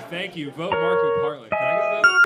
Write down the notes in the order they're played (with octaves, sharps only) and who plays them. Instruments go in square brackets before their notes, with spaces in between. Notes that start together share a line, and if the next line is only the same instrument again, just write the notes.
[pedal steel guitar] A#4 C#5 A#5
D#5 E5 G#5
[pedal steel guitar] F#4 [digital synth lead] F6